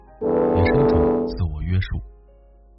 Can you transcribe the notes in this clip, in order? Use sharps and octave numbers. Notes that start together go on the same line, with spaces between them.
E2 G2 B3 A4